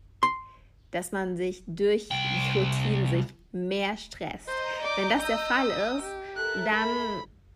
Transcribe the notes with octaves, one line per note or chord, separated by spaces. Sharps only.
C6
C2 G5
C5 D#5 A#5 G6
D5 D6
D#6 E6
G4
A4 A#4 E5 F#6
B5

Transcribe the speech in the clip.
dass man sich durch die Routinen sich mehr stresst. Wenn das der Fall ist, dann